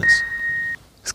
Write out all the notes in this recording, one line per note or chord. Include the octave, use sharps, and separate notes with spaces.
A#6